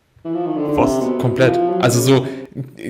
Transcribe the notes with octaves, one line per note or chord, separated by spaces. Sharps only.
E3
F3
D#3
D3
D3
C3
B2
B2
E3
F3
F#3
C#3
C3